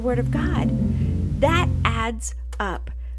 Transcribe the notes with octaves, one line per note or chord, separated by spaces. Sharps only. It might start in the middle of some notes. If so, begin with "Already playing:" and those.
Already playing: A3
C3
D2 A#3 D4
C3 A3 C4
F1 G3 A#3
F2 D3
G1
F2 C3
F1